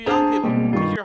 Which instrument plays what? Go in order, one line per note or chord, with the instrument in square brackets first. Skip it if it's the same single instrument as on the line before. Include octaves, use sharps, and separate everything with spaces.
[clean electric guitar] D4 C5 A#5 [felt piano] G#4 A5
[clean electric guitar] B2 G3 A#3 [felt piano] G#3 C4
[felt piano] G2 D#3 C#6 [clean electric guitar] F4